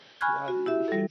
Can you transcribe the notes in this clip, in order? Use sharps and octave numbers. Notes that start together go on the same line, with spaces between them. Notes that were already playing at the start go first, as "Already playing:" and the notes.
G#5 B5 C#6 F6 F#6 G#6
F#4
E4 G4 E5
G3 A4